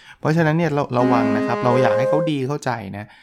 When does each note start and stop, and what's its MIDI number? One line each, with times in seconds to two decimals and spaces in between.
0.98 2.24 56
0.98 1.45 60
1.71 2.27 72